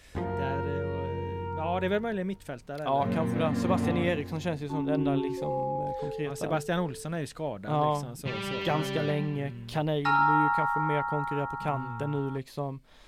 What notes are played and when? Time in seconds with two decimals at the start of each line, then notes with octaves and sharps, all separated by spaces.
0.15 F#1 F#2 F3 A#4
2.99 F#2 A#2 A#3 C4
4.69 C#4 F#4 A5
5.37 C5 G#5
5.99 A4
8.27 G3
10.05 G#5 A#5 C#6 E6 F6 A#6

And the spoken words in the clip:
Där eh, ja det är väl möjligen mittfältare. Ja, eller- kanske eller- det. Sebastian ja. Eriksson känns ju som det enda Mm. liksom eh, konkreta. Ja, Sebastian Olsson är ju skadad Ja, liksom, så, så. Ganska Men, länge. mm. Kanel är ju kanske mer konkurrerar på kanten Mm. nu liksom.